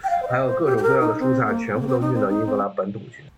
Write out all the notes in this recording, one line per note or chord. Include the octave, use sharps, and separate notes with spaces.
G5
F5
C5
D#5
C5
G4
G4
A#4
D#4
C4
A#3
C4
A#3
C4
D#4
C4
D#4
C4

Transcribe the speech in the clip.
还有各种各样的蔬菜全部都运到英格兰本土去，